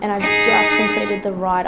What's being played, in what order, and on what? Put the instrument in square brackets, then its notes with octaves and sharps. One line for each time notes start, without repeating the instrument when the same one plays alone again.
[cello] D#4 G#4